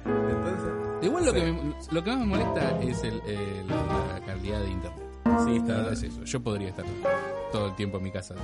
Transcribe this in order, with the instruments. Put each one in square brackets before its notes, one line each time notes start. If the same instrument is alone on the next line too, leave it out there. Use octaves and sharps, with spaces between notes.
[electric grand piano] A2 B3 G#4
[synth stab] A2 F3 G3 D#4 E4
C3 E3 F3 G#3
B2 D#3 D4 D#4
C2 C3 D#4 G4
[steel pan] A#3
C#5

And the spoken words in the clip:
Entonces, Igual lo, Sí. que me- lo que más me molesta es el, el- la calidad de internet. sí, La está. verdad es eso. Yo podría estar todo el tiempo en mi casa.